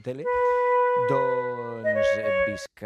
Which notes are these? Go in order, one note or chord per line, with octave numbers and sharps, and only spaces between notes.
B4
D#5
C#5
C#5